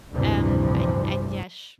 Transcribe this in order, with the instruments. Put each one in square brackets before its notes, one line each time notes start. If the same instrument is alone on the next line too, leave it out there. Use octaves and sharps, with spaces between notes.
[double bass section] A1 D2 G2 C3 E3 F3